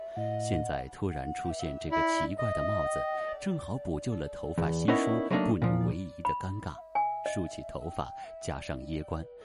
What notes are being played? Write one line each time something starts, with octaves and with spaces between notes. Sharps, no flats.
A2 D#5
E4
D#5
E2
B3 C#4 D#4 E4 A#4 C#5
F#3 G3 A3 A#3 D4 D#4
A#2 F3
B5
G#5
D#5